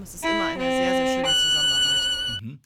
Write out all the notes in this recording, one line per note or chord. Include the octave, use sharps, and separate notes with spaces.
E4
C4
F#6